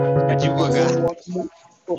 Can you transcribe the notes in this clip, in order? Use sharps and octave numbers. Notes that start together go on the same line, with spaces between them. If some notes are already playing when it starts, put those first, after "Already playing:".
Already playing: C#3 B4
C#3
C#3
B3